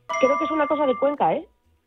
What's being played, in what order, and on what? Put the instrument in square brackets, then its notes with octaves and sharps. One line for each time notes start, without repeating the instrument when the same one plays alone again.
[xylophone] E5 B5 [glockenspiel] D6 C7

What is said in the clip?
creo que es una cosa de Cuenca, ¿eh?